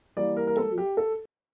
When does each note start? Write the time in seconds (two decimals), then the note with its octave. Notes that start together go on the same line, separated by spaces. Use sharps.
0.17 E3 G3 A#3 D5
0.37 A#4
0.47 A#4
0.57 A4
0.78 G4
0.97 A4